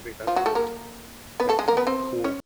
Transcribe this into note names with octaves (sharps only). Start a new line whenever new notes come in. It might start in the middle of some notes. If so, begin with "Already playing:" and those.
F3 F4
F#3 F#4
A3 A4
A#3 A#4
B3 B4
A3 A4
G#3 G#4
A#3 A#4
B3 B4
C4 C5
C#4 C#5